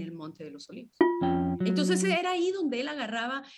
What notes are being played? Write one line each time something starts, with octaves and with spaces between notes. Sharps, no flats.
F4
F2 C#4 G5
F#3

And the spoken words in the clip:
el Monte de los Olivos. Entonces era ahí donde él agarraba